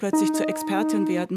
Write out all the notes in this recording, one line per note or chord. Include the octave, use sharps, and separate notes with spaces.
D#4
D#4